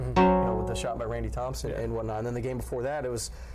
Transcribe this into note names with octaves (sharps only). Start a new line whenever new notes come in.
F#3 C#4 C5